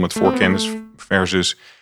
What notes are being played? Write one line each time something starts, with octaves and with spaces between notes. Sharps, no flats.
A3
C4
B3
A3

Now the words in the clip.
met voorkennis versus